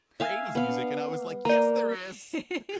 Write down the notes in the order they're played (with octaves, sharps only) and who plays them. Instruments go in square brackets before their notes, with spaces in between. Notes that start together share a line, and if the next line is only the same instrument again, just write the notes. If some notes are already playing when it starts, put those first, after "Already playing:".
[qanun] E5 F5 G#5
B3 F5
[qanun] A#3 [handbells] D5 A#5